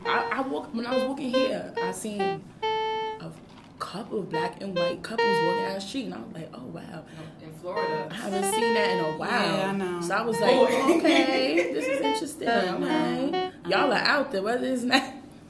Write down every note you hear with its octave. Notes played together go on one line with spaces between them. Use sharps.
A#4
C5
C5
A#4
G4
A4
A#4
C5
A#4
A#4
F#4
G4
A4
A#4
A#4
A4
A#3
D#4
F#4
F#4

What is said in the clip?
I, I walk when I was walking here. I seen a couple of black and white couples walking down the street, and I was like, "Oh wow, In Florida. I haven't seen that in a while." Yeah, I know. So I was like, Boy. "Okay, this is interesting. I know. Okay, y'all are out there, whether it's not."